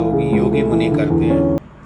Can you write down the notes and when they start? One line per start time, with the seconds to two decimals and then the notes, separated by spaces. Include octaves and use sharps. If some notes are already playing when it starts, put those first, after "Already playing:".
Already playing: C#2 E3 A3
0.13 C#3
0.33 C#2
0.51 A3
0.72 E3
0.91 D3
1.10 E2
1.30 C#4